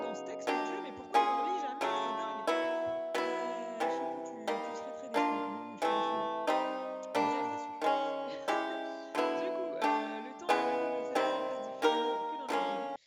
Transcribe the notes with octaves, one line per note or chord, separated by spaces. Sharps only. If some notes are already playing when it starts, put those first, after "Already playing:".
Already playing: C#3 F#3 B3 D#4
F#3 A#3 D4 G4
A#3 C#4 F4 G#4
C#3 F#3 A3
F#3 B3 E4
F#3 B3 E4
C3 E3 G3
G3 A#3 D#4
A#3 D4 F4
C3 E3 A3
G3 C4 D#4
G3 A#3 D4
D#3 G#3 C#4
G#3 C#4 E4 G4
D3 F#3 B3 E4
A3 D4 G4
C#3 E3 G#3 B3
C3 D#3 G3 C4
A#3 D#4 G4 A#4
D3 F3 A#3 C#4